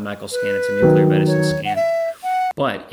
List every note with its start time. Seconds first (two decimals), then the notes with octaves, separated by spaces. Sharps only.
0.32 B4
0.80 D#3 F#3 B3
1.27 C#5
1.65 F#5
1.76 E5
2.23 F#5